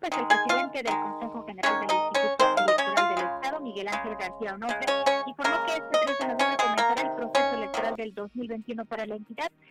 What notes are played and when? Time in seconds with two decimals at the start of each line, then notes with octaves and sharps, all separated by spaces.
0.12 D#3 G#3
0.30 G#4 G#5
0.49 F4 F5
0.87 D#3 G#3
1.63 D#3 G#3 C#4 C#5
1.89 D#4 D#5
2.14 C#4 C#5
2.39 D#3 G#3 C4 C5
2.57 F5
2.68 D#5
2.78 C#4 C#5
2.97 F4 F5
3.17 C#3 G#3
3.92 C#3 G#3
4.69 C#3 G#3
4.87 C#4 C#5
5.06 C#4 C#5
5.44 C#3 G#3 A#3 A#4
5.94 D#5
6.07 C#5
6.21 C3 D#3
6.39 C#4 C#5
6.59 G#3 G#4
6.78 A#3 A#4
6.97 C3 D#3
7.35 C#4 C#5
7.74 C3 D#3 A#3